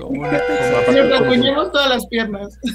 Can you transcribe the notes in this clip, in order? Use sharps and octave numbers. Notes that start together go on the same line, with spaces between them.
B4 F5 G5